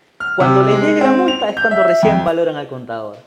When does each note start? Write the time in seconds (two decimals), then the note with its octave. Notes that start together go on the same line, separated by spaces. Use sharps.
0.20 F6
0.40 C3
0.71 G#3
1.01 C4
1.28 F7
1.57 G6
1.71 E5
2.03 F2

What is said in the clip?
Cuando les llegue la multa es cuando recién valoran al contador.